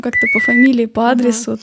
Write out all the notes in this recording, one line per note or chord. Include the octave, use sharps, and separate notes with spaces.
B6
C#7
B6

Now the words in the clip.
как-то по фамилии, по адресу, uh-huh.